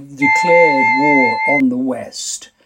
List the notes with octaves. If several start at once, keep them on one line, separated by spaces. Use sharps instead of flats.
A5 C7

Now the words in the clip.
declared war on the West.